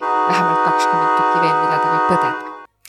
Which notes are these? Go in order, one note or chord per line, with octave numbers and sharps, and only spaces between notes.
D#4 F#4 G#4 B4